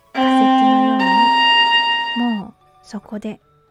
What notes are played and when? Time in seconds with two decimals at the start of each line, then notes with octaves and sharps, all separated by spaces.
0.15 C4
1.00 A#5